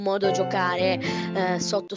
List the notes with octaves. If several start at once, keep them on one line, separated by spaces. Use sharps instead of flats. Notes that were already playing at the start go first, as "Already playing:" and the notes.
C3 F#3 A4 C5 F#5
A2 C4
F3 A3 A5